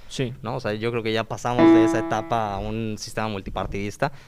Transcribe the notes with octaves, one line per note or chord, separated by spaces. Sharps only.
E3